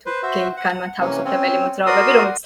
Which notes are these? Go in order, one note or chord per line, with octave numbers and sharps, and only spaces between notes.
B4 C5
F#4 C5 E5
F#5
C3 E3 A#3 C#4
C4 C#4
F#4 A#4 D5 C6 D#6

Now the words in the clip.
თუ გეი განმანთავისუფლებელი მოძრაობები, რომელიც